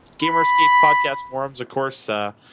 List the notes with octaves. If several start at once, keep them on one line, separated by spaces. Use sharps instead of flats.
B5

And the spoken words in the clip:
Gamer Escape podcast forums, of course, uh,